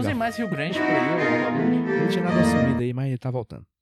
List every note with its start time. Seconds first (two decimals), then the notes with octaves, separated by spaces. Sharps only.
0.22 D#5
0.72 C4 D#4 E4 F#4
1.16 B2 D#4 F4 G#4 A#4
1.52 E3 A3 B3
1.84 F3 G3 A#3 G4 A4
2.27 F2 A2 D#3 A#3 D5 D#5